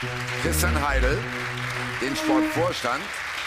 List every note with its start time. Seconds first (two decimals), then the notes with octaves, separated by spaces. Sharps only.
0.02 B2
0.44 D#2
0.88 A1
1.11 B2
1.23 B2
2.06 D#4
2.57 B2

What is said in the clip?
Christian Heidel, den Sportvorstand,